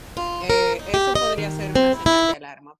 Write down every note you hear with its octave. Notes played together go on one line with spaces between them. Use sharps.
F4
A#4
D#4
G4
D#5
D#3
C4
E4
E4